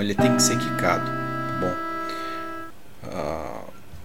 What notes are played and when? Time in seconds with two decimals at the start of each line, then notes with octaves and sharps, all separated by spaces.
0.19 C3 G3 A#3 B3 D#4 E4 D#5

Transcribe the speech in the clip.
Ele tem que ser quicado. Tá bom? Uh,